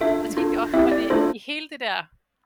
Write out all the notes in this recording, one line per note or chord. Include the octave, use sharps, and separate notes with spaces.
D4 F4 A4 E5
D4 F4 A4
C4 E4 G4 E5
D5
A3 D4 F4 A4 C5